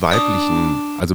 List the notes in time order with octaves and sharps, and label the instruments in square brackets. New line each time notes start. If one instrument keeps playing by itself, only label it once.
[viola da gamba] D4 [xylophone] D5 D#6